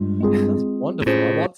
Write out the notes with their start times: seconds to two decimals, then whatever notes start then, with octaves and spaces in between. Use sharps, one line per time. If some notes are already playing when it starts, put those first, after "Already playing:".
Already playing: G2 G#3 F4
0.20 G#3 C4 F4 G#4
1.02 G#2
1.06 A2 C#4 F4 G#4 C5